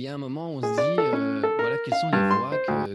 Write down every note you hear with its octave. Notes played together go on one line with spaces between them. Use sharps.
G#4
D5
A4
C#4
A4
A#4
F5
G2
C6
C5
D2